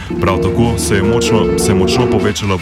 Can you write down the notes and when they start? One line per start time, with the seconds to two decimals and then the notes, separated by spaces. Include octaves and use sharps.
0.10 F3
0.33 D#2
0.56 D#2
0.79 F3
1.03 A#3 A#4
1.26 F3 A4
1.49 D#2
1.60 F#4
1.72 A#3 F#4
1.84 F4
1.91 G4
1.95 E2 F#4
2.11 E4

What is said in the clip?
prav tako se je močno, se je močno povečala